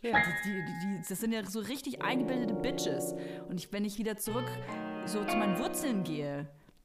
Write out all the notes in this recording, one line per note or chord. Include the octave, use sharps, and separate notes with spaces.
G#5 G#6 A#6 C7
D3 F3 C#4 D4 F#4 A#4
B2 F#3 A4
D#3 A3 C6
B3 F4 C#6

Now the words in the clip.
Ja. Die, die, die, das sind ja so richtig eingebildete Bitches. Und ich, wenn ich wieder zurück so zu meinen Wurzeln gehe,